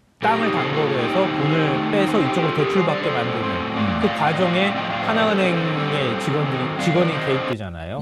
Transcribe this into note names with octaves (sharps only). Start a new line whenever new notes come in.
A#2 G4 A#4
C4 D#4 G4
A#2 A4 C5
A3 F4 A4
A#2
D#4 G4
C4
D#3
C4
D#3
A3
D#3
C4
D3 D#4 G4
C4 F4 A4
D3 G4 A#4
G3 C5
D3 D5
A4 C5
C4
A2
C4
A2
A3 D5 F5
A2
D5 F5
C4
A2 F5
D#5
C4 D5 F5
A2
F3 D#5 G5
A2 D5 F5
C5 D#5
C4 A#4 D5
D3 A4 C5
C4
A4 C5
D3
G3 A4 C5
D3
C4
D#3
C4
D#3
G3 D5 F5
D#3 A#4 D5
C4 C5 D#5
D3